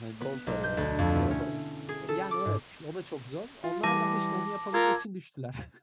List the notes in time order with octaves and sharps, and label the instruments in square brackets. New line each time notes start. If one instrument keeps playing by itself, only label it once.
[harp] B3
B1
G6
D2
F2
E4
C#4
G#4
A4
D6
G#2
[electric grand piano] F4
[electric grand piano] E3 G3 [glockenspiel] A5 D6 A#6
[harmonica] F4 A#4 [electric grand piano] E6 [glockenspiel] G#6